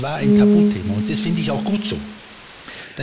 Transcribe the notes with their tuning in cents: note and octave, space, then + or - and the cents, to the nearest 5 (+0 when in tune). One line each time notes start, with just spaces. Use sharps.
G#3 -5
G#3 +40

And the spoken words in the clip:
war ein Tabuthema und das finde ich auch gut so. Da